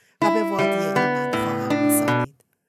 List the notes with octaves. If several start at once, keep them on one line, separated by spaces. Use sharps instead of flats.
E4
G3
B3
A2
D4
B2